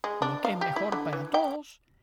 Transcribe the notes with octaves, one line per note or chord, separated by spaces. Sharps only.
G#3
D4
F5
G4
E4
D3
E3
G5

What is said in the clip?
lo que es mejor para todos